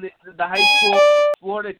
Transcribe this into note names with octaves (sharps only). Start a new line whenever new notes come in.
G#5
D5